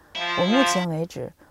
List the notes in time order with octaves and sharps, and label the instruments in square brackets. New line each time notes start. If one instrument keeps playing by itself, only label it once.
[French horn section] F3 [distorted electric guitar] E4
[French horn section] F3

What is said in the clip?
我目前为止